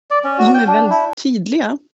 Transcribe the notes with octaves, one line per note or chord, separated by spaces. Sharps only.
D5
C#4
F#4
G5
D4
E4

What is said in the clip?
de är väldigt tydliga.